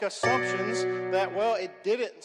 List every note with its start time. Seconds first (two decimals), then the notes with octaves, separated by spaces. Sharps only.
0.23 B2 F#3 D5 G#6 A#6 C#7